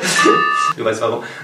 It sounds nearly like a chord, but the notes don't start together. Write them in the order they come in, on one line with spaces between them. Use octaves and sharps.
A6 D6 D#6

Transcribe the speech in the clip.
du weißt warum.